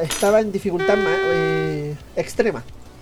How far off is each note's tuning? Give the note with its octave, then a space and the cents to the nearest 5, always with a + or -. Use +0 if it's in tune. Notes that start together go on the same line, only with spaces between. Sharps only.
G4 -25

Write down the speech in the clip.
estaba en dificultad eh, extrema.